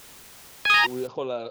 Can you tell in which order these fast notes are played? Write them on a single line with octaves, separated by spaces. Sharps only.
G#5 D#6 A#5